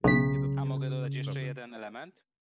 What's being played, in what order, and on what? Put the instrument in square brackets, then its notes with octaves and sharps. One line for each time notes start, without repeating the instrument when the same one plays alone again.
[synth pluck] B1 B6 [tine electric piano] C#3